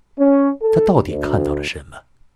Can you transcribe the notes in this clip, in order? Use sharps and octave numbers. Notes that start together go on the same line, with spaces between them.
C#4
A4
D2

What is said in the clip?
他到底看到了什么，